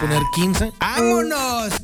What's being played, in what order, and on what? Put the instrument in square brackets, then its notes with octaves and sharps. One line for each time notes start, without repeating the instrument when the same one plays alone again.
[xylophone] B5
[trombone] A#3 [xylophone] D#6 B6 D#7